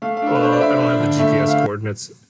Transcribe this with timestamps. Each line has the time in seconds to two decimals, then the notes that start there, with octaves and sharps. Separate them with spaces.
0.02 A3 F5
0.17 F5
0.22 D4 A4
0.35 B4
0.41 D4 C5
0.52 D5
0.60 D4 E5
0.80 D4
1.00 D3
1.19 A3 E5
1.39 A3
1.48 F5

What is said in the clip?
Well, I don't have the GPS coordinates.